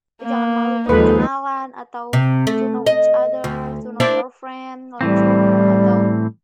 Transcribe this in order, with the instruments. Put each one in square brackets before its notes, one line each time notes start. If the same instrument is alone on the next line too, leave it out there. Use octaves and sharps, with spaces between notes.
[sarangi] A#3
[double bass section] D#2 F3 G#3 [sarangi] D#4 [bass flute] A4 [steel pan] B4
[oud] C3
A3
D#5
D2
C4 D4 E4
[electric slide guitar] A2 E3 C4 [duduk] G3